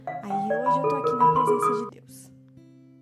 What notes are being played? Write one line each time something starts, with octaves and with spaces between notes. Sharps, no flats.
F5
G5
D5
B5
A4
A#4
B5
C6
G#4
D#6